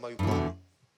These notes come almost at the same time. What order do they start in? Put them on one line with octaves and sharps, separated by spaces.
G2 E3 B2 D3 E2